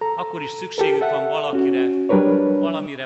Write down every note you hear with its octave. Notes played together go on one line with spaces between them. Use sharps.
A4 A#5
G4 A4 A#4
A4 E5 F#5
C#4 F#4
F#3 G3 D4 A#4 B4 C#5